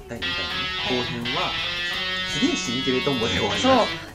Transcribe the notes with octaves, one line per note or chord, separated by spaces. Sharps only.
F3
F#3
E3
D#3
E3
E3
F3
F#3
F3
E3